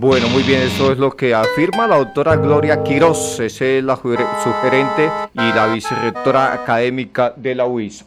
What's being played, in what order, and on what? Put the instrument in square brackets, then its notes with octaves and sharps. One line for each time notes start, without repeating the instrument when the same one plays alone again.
[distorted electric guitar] F#2 G#3
[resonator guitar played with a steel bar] B4
G5
[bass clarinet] F2 [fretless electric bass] G#2 D#3 [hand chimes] A#4
[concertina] G#3 A4 B5
A#4 C5 E5 G5 C6
A4 G#5
B3 D#5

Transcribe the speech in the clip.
Bueno, muy bien, eso es lo que afirma la doctora Gloria Quiroz, es la sugerente y la vicerrectora académica de la UIS.